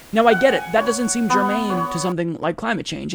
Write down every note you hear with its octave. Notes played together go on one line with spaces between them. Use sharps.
F#5
G#5
C#5
B3
C#5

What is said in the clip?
Now, I get it. That doesn't seem germane to something like climate change.